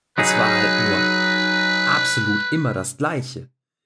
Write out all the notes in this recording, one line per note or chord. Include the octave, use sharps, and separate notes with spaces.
F#3 D#4 G#4 B4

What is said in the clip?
Es war halt nur absolut immer das Gleiche.